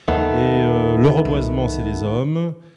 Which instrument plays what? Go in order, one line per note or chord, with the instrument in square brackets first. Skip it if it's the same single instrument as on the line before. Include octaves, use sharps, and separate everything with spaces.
[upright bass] D#2 [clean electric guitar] D#3 A3 B3
[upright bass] C2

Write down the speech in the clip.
Et euh, le reboisement, c'est les hommes.